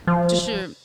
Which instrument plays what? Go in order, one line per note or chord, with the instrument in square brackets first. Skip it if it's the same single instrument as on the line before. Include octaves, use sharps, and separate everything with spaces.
[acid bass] F3